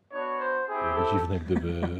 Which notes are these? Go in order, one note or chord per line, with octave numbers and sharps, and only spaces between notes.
B3 D4 F#4 C#5
C5
C4 E4 G4 G#4
A4